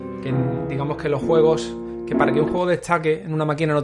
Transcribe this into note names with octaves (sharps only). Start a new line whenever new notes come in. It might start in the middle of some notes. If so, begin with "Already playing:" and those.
Already playing: B2 G3 C4
C#2 C#3 E3
A#2 F3 A#3
A#2 F#3 A#3 C#4 E4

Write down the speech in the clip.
Que digamos que los juegos, que para que un juego destaque en una máquina no